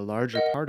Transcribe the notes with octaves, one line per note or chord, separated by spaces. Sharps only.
A#4 D#5 F#5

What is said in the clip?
larger part